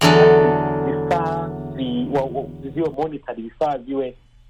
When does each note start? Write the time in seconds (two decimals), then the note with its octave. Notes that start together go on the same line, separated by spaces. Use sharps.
0.01 E2 D3 F#3 A4